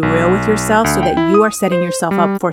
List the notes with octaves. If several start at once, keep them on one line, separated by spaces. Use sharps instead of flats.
B1
D2
G5
E4
D#6
C5
G3